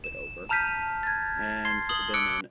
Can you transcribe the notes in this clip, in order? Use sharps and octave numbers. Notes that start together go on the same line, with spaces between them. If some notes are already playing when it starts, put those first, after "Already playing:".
E7
A5 A#5 F6 G6 B6 D#7
G#6 A6
C6 G#6 C7
D#6 F#7 G7
D6 E6 F#6 C#7 D7